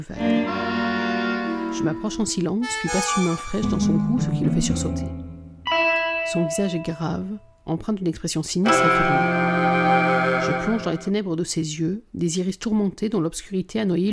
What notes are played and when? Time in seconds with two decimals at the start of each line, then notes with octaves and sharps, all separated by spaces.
0.17 F#2 A#3 D4
0.48 G3 A#3 F4 F#4
1.43 E4
2.63 A4
2.87 B3 G#5
3.08 D6
3.62 D1 G#3 B3
3.81 D#3 G#3
4.18 D3 E3
4.44 E3 A#3 B3 C#4
4.69 E2 E3 C4 C#4
5.67 E5 B5
8.66 C3 F3 D#4 E4 F#4 G5